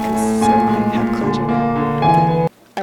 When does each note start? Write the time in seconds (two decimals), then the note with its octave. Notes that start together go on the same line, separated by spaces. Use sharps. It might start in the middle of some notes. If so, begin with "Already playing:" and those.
Already playing: A2 A3 G#5
0.15 A2
0.41 A#2 G#5
0.68 G#3
0.95 A#2
1.22 D3
1.49 A#3
1.76 D3
2.02 E3 G#5
2.29 B3